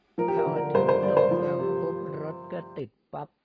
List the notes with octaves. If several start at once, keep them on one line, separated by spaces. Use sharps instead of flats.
F3 A#4
G4
A#4
D3
A#4
G2 C5
C5
G2 D5
C5
F3
C3